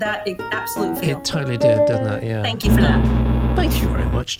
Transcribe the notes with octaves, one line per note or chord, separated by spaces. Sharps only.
D#5
A#4
A#4
E2
C#4
C#4
D4
D4
C4
B1 A#2 D3 A3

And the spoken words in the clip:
that absolute feel. It totally did, didn't it? Yeah. Thank you for that. Um, thank you very much,